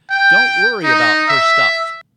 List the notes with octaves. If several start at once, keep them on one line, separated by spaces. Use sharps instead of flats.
G5
D#4
E5